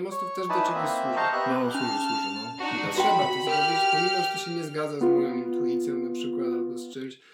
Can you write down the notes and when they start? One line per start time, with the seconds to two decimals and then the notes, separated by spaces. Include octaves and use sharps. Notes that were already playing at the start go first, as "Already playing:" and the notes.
0.11 C#5
0.50 D#4 E4 B4 D5 G#5 A5
0.75 A#3 C4 E5
1.16 C5 D#5 F5 A5 A#5 C#6
1.33 B3 G4 E5 F#6
1.74 C#4 A5 F6
2.60 D4 D#4 F#4
2.98 F#4 G5 B5
3.47 G4 A#4 F6
5.01 B3 F4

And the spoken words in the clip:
mostów też do czegoś służy. No, służy, służy, no. Trzeba to zrobić, pomimo, że to się nie zgadza z moją intuicją na przykład albo z czymś.